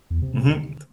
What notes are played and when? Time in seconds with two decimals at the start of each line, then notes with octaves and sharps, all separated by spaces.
0.10 E2
0.22 C3
0.34 C3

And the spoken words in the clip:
Mhm.